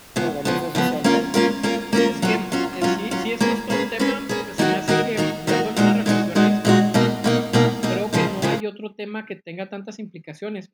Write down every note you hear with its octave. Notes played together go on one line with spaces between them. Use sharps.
C#3 F3 B3
C#3 F3 B3
C#3 F3 B3
A#3 C#4 F4 A#4
A#3 C#4 F4 A#4
A#3 C#4 F4 A#4
A#3 C#4 F4 A#4
F#3 C#4 F4
F#3 C#4 F4
F#3 C#4 F4
F#3 C#4 F4
A#3 C#4 G#4 B4
A#3 C#4 G#4 B4
A#3 C#4 G#4 B4
A#3 C#4 G#4 B4
D#3 A#3 D#4 F#4 A#4
D#3 A#3 D#4 F#4 A#4
D#3 A#3 D#4 F#4 A#4
D#3 A#3 D#4 F#4 A#4
A#2 G#3 D#4 F#4
A#2 G#3 D#4 F#4
A#2 G#3 D#4 F#4
A#2 G#3 D#4 F#4
B2 A#3 D#4
B2 A#3 D#4
B2 A#3 D#4
B2 A#3 D#4
C#3 F3 A#3 D#4
C#3 F3 A#3